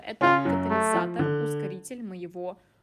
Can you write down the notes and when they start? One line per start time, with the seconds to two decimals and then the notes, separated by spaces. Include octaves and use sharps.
0.21 C#3 C#4 F4
0.45 F#2 F#3
0.70 A3
0.94 F3
1.19 D3